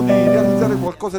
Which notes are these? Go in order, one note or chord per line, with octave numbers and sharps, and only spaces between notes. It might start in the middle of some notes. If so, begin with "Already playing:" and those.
Already playing: B2
G3 D5
G3 D5
G3
C3